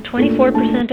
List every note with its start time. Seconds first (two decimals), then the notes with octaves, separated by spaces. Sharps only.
0.17 A#2 A3 D4
0.54 A#2 A3 D4 A5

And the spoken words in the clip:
24%